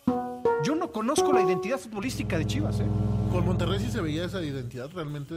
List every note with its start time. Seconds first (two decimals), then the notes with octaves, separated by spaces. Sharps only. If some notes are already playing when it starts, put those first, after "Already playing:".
0.08 B3
0.45 A#4
1.18 F#4
1.33 F#4
1.99 B1 G#2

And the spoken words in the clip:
Yo no conozco la identidad futbolística de Chivas, ¿eh? Con Monterrey sí se veía esa identidad realmente.